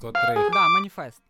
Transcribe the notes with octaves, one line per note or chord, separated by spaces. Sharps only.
F5
G#4
D6